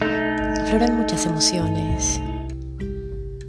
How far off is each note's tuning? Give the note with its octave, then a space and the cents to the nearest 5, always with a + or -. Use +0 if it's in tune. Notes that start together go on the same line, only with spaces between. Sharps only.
A3 -25 D#4 +0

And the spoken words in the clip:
afloran muchas emociones